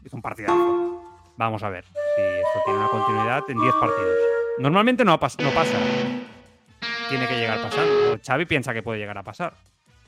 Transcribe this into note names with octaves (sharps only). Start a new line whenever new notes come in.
F4 A5 C#6 D#6
D5
D#5 B5
G4 C6
D#4 B5 C#6 D6
A#4 C#5
A2 B3
A#3
D2 F#3 G#4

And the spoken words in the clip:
Hizo un partidazo. Vamos a ver si esto tiene una continuidad en 10 partidos. Normalmente no, pas- no pasa. Tiene que llegar pasando. O Xavi piensa que puede llegar a pasar.